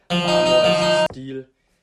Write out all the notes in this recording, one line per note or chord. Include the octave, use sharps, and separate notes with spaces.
F3
D#4
D#4
F3
D#4